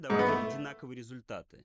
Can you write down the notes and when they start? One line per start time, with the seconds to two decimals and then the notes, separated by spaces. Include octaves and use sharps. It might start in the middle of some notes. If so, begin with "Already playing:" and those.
0.10 G#2
0.19 B3
0.28 A3